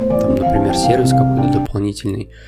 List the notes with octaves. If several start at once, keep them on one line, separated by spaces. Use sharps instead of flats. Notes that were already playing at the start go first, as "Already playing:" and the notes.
Already playing: A2 B3 C5
E3 D5
C4
F5
E3
A5
G3
G5
C2 F5
C3
F5
G3
D4 G5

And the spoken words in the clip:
там, например, сервис какой-то дополнительный,